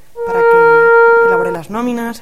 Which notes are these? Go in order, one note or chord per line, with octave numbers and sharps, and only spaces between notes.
A#4